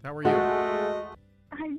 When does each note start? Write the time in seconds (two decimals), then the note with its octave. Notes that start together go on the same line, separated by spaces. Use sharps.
0.25 G#3 A3 F#4 D#5